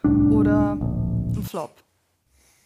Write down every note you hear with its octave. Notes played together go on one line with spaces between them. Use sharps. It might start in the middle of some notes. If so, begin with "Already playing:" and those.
D1 C2 A2 D4
D1 A#1